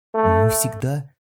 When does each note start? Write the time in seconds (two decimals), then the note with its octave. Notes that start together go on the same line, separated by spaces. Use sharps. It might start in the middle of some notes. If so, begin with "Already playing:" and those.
0.14 A3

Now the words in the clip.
Мы всегда